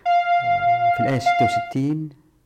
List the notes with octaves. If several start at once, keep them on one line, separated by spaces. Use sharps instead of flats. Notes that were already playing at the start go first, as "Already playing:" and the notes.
F5
F5